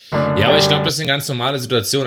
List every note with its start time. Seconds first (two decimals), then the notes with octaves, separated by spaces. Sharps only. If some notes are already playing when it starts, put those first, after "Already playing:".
0.12 F#1 F#2 D3 A3 D4
0.47 F#2 D3 G3 D4 G4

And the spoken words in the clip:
Ja, aber ich glaube, das ist eine ganz normale Situation.